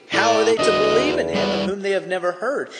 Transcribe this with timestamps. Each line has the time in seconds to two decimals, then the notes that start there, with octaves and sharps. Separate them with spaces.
0.14 E4 A4 D5
0.59 E2 D4 F#4 D#5
1.35 G3 B3 E4 D5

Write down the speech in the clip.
How are they to believe in him of whom they have never heard?